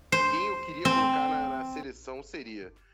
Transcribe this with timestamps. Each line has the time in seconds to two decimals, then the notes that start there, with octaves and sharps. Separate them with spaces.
0.12 C5
0.85 C4